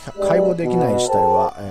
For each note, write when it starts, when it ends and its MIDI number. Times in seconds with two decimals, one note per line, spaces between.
0.18 0.49 35
0.18 0.49 43
0.18 0.49 56
0.18 0.49 67
0.18 0.49 74
0.64 1.03 47
1.07 1.46 68
1.07 1.46 70
1.07 1.46 72
1.07 1.46 79
1.07 1.46 81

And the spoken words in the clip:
解剖できない死体は、